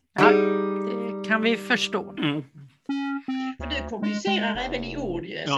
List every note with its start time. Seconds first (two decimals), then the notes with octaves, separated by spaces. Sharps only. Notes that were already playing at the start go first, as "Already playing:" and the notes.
0.18 G3 D#4 G#4 D5 F#5
2.89 C#4
3.28 C4
3.60 D2
4.02 G#3
4.27 G#3
4.55 F1